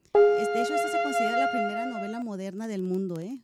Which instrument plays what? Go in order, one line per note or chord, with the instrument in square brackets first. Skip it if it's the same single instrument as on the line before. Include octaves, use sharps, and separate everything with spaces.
[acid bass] G#4 [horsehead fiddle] F5